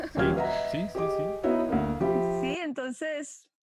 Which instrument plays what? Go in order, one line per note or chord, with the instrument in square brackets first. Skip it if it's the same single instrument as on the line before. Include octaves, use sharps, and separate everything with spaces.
[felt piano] D#1 F#3 F4 G4 F6 G#6
B4 D#5 E5 F#5 A#5
G4 G#4 D#5 D6
B3 D#4 E4 F#4 C#5 E5
D2 A#3
F3 G4 E5 B5